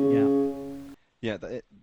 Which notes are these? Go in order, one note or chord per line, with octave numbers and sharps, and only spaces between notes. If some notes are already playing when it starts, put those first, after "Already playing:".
Already playing: C#3